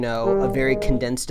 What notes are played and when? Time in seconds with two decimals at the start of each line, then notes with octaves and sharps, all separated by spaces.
0.23 G2 D#3 G3
0.66 G#3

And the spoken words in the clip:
know a very condensed